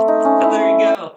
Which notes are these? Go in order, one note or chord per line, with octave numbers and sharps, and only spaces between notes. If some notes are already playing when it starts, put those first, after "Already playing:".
Already playing: A3 C4
D#4
C#4
E4